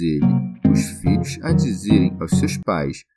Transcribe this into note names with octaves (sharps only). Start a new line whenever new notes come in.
C3 F#3 A#3
F2 D#3 G#3 C4
F2 C#3 F3
F2 D#3 F#3
F2 D#3 F#3 C4
F2 C#3 F#3